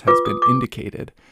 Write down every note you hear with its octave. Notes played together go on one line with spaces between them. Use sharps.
F4 B4 D6
D#6
D6